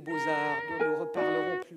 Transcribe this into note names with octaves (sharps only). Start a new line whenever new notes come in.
A#4
A#4 G#5
D#4 F#4 D5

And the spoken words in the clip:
Beaux-Arts, dont nous reparlerons plus